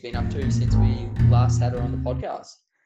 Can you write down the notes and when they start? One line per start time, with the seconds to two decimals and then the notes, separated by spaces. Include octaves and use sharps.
0.13 F2 G#2
0.42 F2 A#2
0.64 D1 G#1
0.85 F4
1.16 E2 A#2
1.74 D#2 C3